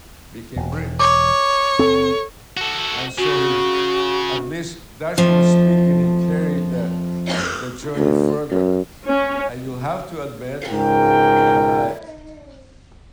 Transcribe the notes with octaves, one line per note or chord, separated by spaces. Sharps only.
E1
C#5 D6
F#1 C4 A4
F#4 A4
C#3 F#4
F2 F3 A3
D2
F#2
C#4
C#2 G#2 A#4 G5